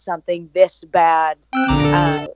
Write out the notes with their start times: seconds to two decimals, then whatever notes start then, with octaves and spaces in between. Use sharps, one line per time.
1.53 C4 G5 E6 F#6
1.68 A#1 D3 A#5 D6
1.85 A4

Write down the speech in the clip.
something this bad? Uh,